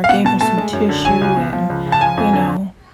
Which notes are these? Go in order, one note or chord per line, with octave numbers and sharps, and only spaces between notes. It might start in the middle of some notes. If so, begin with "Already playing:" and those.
F5
B2 F#5
B2 A5
A3 A5
G#3
F#2
D3
F#3 G#5
C#2
B2
F3
C#2
C#3
A5
F3 G#5
F2
D3